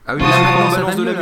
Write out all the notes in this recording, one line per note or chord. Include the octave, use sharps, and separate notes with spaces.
C3 G3 F4 F#4 C5 A5 D#6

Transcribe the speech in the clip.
Ah oui, Mais mais là, quand on balance de la là.